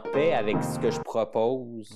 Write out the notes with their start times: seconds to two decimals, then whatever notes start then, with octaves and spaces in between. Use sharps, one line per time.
0.05 A#4
0.14 F1 G#4 C5
0.53 F2 C3 D#3 A#3
0.88 A#4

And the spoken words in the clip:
paix avec ce que je propose